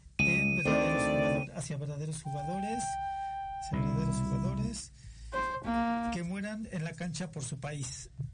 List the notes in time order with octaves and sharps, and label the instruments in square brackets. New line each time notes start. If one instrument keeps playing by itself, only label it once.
[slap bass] C#2 [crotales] D#7
[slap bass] D2 D#3 [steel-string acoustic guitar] A3 C4 [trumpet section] D5
[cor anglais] G5
[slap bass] C2 B2 [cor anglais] E4
[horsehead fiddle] C5
A#3